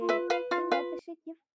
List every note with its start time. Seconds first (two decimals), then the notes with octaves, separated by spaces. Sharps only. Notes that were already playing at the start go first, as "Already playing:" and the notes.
Already playing: F4
0.09 B4 E5
0.30 B4 F5
0.51 F4 F5
0.72 B4 F5